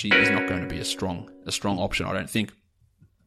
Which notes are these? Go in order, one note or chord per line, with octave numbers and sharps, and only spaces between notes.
C#4 E4 F#4 A#4 B4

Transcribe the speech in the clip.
He's not going to be a strong, a strong option, I don't think.